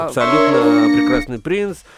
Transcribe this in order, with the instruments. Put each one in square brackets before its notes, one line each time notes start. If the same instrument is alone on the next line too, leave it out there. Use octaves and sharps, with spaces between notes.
[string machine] D4 A#4 C#5 [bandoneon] E5 C6 C#6
[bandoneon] A#3 [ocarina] D4 [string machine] A#6 C#7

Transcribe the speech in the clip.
вот абсолютно прекрасный принц,